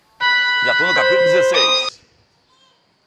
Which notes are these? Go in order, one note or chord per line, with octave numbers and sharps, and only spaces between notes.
B5 F#6
C5
D#6